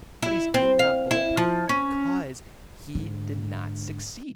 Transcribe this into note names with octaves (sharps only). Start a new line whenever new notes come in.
E4
C4
F5
E4
F3
C#4
G#2 D3